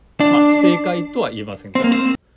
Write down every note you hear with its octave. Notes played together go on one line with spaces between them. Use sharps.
D4
C4
A#3
C4